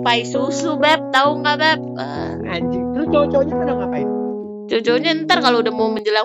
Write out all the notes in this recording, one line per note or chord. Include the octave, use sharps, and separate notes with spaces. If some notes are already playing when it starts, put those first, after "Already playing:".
Already playing: B2
C#4
C#4
B2
B2
E2
B3
E2
B3
G#3
G#3
D#3
B3
A3